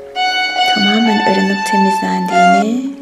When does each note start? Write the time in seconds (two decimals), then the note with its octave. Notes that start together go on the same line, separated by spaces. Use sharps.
0.16 F#5
0.57 F#5
1.08 A5
2.31 F5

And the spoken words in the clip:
tamamen arınıp temizlendiğini